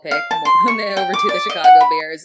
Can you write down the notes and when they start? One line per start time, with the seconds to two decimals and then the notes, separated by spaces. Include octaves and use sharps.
0.11 F5
0.31 A5
0.45 C6
0.68 C#6
0.97 G5
1.14 D6
1.29 D5
1.49 D#5
1.64 F#5
1.80 B5